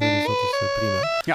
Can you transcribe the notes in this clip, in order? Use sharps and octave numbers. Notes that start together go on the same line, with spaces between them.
D4
B4
C#5
E5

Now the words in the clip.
Dus dat is prima. Ja.